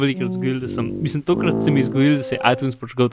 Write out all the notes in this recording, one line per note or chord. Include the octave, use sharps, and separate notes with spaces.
F#3
G1
A1
C4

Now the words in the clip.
velikokrat zgodilo, da sem, mislim, tokrat se mi je zgodilo, da se je iTunes počgal,